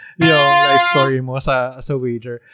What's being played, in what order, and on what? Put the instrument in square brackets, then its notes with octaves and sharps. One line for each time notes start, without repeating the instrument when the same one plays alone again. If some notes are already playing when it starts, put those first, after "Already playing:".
[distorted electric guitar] F4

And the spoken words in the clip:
yung life story mo sa, sa wager.